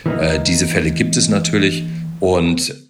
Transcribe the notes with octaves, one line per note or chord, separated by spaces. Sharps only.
E3 A#3 D#4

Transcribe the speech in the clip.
Äh, diese Fälle gibt es natürlich und